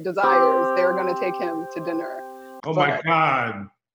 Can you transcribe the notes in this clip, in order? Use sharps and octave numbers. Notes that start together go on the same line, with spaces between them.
C4 G4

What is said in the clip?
desires. They're going to take him to dinner. Oh but, my God